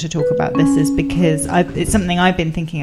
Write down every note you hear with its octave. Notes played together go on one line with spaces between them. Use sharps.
B4
C#4
C#5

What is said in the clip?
to talk about this is because I've, it's something I've been thinking